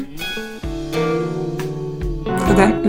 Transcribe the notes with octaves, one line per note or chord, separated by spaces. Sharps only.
F#5 G#5
D3 E3 A#3
C3 F#3 F#4